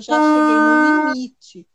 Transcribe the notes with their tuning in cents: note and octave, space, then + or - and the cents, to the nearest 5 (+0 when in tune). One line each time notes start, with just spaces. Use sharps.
D#4 -35